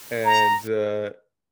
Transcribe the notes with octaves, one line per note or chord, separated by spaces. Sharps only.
A#5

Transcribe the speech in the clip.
And uh,